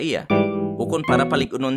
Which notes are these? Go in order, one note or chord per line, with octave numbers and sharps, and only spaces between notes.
G#2 E3 G3 D6
C6
E2 B2 F#3 C#6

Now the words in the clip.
iya o kung para paligunon